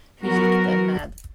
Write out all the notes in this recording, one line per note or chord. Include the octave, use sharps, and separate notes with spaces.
F#3 B3 F#4 A#4